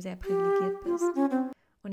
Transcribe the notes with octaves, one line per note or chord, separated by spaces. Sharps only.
G4
F4
F4
C#4
C4